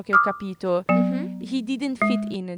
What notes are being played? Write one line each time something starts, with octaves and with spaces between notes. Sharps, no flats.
D6 D#6 F6
F#3 B3
G#3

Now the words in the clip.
che ho capito. Mhm. He didn't fit in,